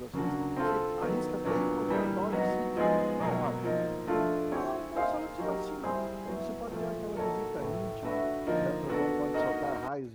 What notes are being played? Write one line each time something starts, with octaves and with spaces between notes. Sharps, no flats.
C#3 F#3 A#3 D4 F#4
C4 F4 A4
D#3 F#3 B3
A#2 F#3 B3 D4
E3 G3 A#3
F#3 B3 D#4 F#4
F3 G#3 B3 D#4 G#4
B2 F#3 A#3
F3 A#3 D#4
F3 A3 D4 F4 A4
C4 E4 G#4 C#5
A#3 D#4 G#4 C5 F5
F#3 A#3 D#4 G4 A#4
G3 C4 E4 G#4 C5
F#3 B3 E4
A#2 F3 A3
A#3 D#4 F#4 A4 C#5
A2 E3 A3
A3 D4 F#4 B4 E5
D3 F3 A#3 D#4
B3 D4 F#4 A4
A#3 D#4 F#4 A#4 D#5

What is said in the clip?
vacinas, você arrisca até encontrar a dose assim na hora. Então, vai lá no posto de saúde e se vacina. Aí você pode ter aquela visita íntima. Zé Trovão pode soltar raios